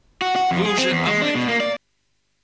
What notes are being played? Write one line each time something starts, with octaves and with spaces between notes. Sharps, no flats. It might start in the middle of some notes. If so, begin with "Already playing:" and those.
F#4
F#4
F2
G#4
C4
E2
G#3
D4
B2
A#3
D5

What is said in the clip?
Вы уже омыты,